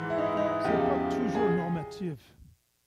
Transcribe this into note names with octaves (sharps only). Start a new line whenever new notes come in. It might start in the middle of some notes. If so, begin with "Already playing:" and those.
Already playing: G#2 E3
E4
D#4
E4
D#4
E2 C#3 F3 G4
G#4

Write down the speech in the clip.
Alors, ce n'est pas toujours normatif.